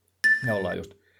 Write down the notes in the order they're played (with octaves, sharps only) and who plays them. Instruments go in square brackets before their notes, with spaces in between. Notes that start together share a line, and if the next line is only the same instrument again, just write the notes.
[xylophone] A6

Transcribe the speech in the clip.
ja ollaan just